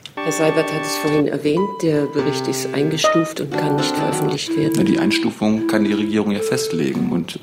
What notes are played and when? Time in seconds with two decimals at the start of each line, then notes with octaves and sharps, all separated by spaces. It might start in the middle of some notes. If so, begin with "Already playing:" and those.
0.17 D4 G4 A5 C#6
1.57 B5
2.19 C3
3.04 D#5
3.51 G3 D4 F#4
3.78 C4 D4 A4 A#4
3.97 D#3 D5
4.12 F#3
4.47 E4
5.58 E4
6.37 A4
6.91 B3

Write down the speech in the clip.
Herr Seibert hat es vorhin erwähnt, der Bericht ist eingestuft und kann nicht veröffentlicht werden. Ja, die Einstufung kann die Regierung ja festlegen und